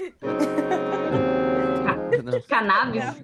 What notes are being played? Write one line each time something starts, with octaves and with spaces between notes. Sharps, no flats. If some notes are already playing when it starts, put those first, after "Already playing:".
C#3 F#3 C4 D#4
D#2 C#3 F#3 C4
F3 G#3 C4 D#4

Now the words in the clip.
É... Cannabis?